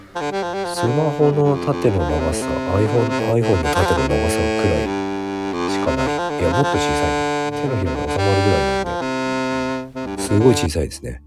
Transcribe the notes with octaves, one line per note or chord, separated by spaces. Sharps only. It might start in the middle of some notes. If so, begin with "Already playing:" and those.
F3
D3
G3
F3
G3
F3
F3
D3
C3
G2
G2
F2
F2
G2
F3
D3
C3
A2
C3
D3
C3
C3
A2
A2
C3
D3
F3
G3
F3
C3
A2
G2
F2
G2
C3
C3
D3
F3
D3
C3
F3
F3
D3
D3
C3
C3
D3
D3
G3
F3
C3
C3
G2
G2
C3
D3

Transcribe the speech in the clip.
スマホの縦の長さ、iPhone、iPhone の縦の長さくらい しかない。いや、もっと小さいな。手のひらに収まるぐらいなんで、すごい小さいですね。